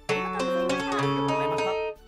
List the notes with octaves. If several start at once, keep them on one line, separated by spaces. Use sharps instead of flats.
F#3 A4
C4 C5
C#4 C5
A4
G#4
C#3 A4
D#4
D#4